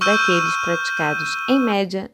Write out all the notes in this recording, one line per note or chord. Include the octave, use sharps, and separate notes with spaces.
C#6 E6 F6 G6 D#7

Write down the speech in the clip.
daqueles praticados em média